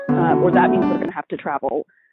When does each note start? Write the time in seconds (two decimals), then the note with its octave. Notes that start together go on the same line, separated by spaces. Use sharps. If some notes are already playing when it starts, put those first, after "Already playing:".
Already playing: C#5
0.09 D3 B3
0.20 E3
0.30 D3 F#4
0.42 E3
0.53 F#3 B3
0.68 A3
0.76 G3
0.82 D4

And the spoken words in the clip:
um, or that means they're going to have to travel